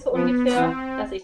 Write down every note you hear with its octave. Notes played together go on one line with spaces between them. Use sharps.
F3 B3
E3 C4